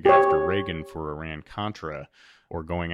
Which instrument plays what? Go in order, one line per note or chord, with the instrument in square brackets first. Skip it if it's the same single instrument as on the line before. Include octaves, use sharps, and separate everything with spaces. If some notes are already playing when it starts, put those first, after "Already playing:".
[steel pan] G4 C#5